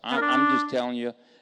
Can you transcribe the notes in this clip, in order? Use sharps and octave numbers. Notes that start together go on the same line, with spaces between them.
B3
A#4
D4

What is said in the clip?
I'm just telling you,